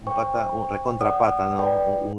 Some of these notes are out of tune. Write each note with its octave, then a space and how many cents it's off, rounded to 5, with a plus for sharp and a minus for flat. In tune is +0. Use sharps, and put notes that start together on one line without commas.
C5 +10 G5 +30 C#6 +0
D5 -25 F#5 +25 D#6 -30
B4 +0 D5 +0 G5 +0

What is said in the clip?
un pata, un recontra pata, ¿no? Un, un